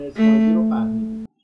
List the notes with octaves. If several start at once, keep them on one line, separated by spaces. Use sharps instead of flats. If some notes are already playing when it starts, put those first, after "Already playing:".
A3